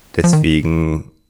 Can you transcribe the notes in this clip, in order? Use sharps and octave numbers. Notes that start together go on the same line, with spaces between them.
F3
D#3